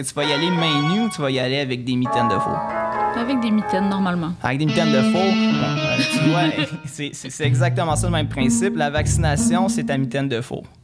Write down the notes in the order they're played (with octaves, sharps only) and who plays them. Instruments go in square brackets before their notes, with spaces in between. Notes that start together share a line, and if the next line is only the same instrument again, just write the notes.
[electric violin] A#4 B4
F#5 C#6
[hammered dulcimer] A3 C#4 D5
D#4 G5
E4 F4 B4 D#5
F4 G#4 A4 C5
A4 D6
G#4 G5 A5
[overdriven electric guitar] A3
A3
D3
D#4
D#3
[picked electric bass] B2
A1
A#3
D2 G#2
A3 A#3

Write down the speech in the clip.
tu vas y aller main nue ou tu vas y aller avec des mitaines de four? Avec des mitaines, normalement. Avec des mitaines de faux. Bon, euh, tu vois, c'est exactement ça le même principe. La vaccination, c'est ta mitaine de faux.